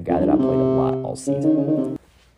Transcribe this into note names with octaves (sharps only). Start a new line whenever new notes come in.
F2
G2
G#2
C3
C#3
D#3
C#3
D#3
C3